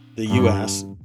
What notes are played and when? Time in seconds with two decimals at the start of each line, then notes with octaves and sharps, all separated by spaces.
0.30 G2